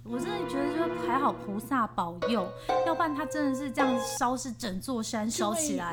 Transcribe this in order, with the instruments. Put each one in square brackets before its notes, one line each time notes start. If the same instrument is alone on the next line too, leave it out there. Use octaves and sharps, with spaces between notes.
[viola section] E3 A#3 F4 B4
[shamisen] B4 C#5 D#5
[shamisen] A4 F#5 G5 [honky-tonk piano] C5
[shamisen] A#3 C5 [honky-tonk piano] G#5